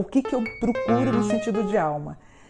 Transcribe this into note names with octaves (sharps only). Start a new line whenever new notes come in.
A4
C#7
C5
A#2
G#3
D#5
G#4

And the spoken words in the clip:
o que, que eu procuro no sentido de alma.